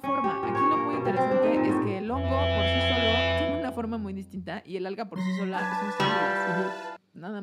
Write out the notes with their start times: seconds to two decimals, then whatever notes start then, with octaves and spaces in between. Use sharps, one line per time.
0.04 C#4
0.24 G4
0.43 A#2
0.55 C#5
0.73 A#3
0.93 B2
1.05 G3
1.16 C4
1.31 D4
1.43 D#4
1.56 A#2
1.69 A2
2.11 F2 E3
5.16 F#3 C6 A#6 B6
5.54 D4 B4 G#5 A5
6.00 G3 E4 F4 G#5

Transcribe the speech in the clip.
forma. Aquí lo muy interesante es que el hongo por sí solo tiene una forma muy distinta y el alga por sí sola son células. Ujú. Nada